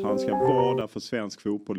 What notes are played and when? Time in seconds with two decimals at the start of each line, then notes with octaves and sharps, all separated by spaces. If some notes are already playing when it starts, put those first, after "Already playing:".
Already playing: G3
0.08 C4
0.32 G#5
0.40 C3
0.45 A5
0.58 A#5